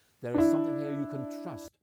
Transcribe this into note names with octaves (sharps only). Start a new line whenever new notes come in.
D4 E4